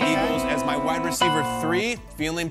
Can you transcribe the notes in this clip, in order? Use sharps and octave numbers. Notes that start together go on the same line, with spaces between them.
B3 C4 E4
A#2 C5 F#5 B5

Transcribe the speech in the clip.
Okay. Eagles as my wide receiver three. Feeling